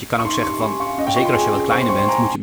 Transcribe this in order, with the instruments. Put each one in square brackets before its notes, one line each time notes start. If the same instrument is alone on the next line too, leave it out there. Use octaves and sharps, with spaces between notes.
[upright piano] C#6
[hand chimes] D#4 [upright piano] C6
[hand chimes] G4 [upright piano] C#6
[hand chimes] G#5 [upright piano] C6
[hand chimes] F5 [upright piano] C#6
[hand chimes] C#4 [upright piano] D#5
[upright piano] G5
[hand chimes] F4 [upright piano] C#6
[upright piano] C6
[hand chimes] G#4 [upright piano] G#5
[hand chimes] C#4
[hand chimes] C5 [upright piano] C#6
[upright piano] C6
[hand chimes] G5 [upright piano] C#6
[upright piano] C6
[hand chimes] G#5 [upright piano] A#5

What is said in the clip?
je kan ook zeggen van. zeker als je wat kleiner bent, moet je het